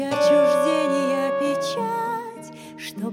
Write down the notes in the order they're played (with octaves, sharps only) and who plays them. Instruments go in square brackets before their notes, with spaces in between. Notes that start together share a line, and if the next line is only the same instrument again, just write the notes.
[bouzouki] C#4 D4 [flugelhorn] C#5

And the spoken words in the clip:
отчуждение печать Чтоб